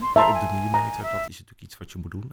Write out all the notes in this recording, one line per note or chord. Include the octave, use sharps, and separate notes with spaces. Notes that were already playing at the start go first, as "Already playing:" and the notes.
C6
E5 A5 A#5 C6
G#5
A#5
E5